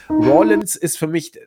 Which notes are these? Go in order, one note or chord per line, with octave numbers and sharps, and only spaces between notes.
D#4
E4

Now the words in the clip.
Rollins ist für mich,